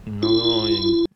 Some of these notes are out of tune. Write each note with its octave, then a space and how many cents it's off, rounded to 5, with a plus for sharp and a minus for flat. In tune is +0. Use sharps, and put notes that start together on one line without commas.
E4 +45